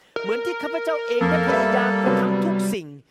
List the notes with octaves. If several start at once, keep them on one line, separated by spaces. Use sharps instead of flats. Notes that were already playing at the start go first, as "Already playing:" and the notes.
A#4
F2 A#3 A4
G3 B4 E5
C3 F#3 B3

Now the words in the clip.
เหมือนที่ข้าพเจ้าเองได้พยายามกระทำทุกสิ่ง